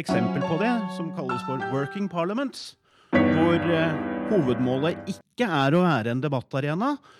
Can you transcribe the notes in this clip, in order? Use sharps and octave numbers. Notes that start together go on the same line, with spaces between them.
F3 F#3 C#4 E4
C#5 A5
A5 E6
G4 G6
E2 G2 D#3 B3 C#5 B6